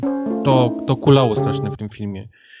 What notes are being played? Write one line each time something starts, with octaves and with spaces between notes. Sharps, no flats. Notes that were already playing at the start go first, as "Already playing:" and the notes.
C#4 C5
A3 F4
C#4 D#4 E4
G#4
C#3 G4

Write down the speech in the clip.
to, to kulało straszne w tym filmie.